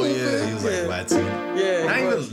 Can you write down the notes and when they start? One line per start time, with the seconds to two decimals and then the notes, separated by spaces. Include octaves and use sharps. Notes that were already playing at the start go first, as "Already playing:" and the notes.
Already playing: D#3 A3 D#4 A#4 D5
0.41 C2 A#2 A3
1.11 F3 A#3 D4
1.82 G2 D#3 G3 A#3 D#4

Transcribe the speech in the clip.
Oh yeah, he was like yeah. Latino. Yeah, not he even was.